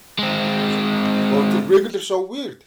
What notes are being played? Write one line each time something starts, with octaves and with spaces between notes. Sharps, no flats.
G#3 C4